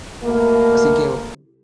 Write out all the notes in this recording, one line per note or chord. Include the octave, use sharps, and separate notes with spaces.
B2 A3 A#3